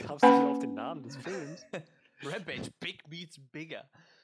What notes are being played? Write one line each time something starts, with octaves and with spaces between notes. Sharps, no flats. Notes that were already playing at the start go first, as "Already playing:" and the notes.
A#3 C#4 B4 F#5 G#5 B5